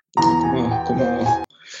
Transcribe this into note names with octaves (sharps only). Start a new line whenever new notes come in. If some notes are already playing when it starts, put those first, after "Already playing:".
E2 E3 A#5
G#5
G5
C5
G#5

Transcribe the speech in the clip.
como, como